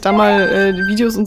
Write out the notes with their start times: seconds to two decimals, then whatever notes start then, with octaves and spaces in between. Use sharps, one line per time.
0.10 F5
0.17 C6
0.24 F#5
0.31 A5
0.38 G6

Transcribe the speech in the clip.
da mal äh, Videos und